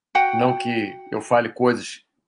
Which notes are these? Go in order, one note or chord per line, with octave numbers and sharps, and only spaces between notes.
F#4 F#5 G5